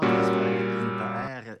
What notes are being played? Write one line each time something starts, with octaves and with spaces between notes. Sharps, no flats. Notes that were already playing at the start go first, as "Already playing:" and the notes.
A#2 G3 A#3 C#4 F#4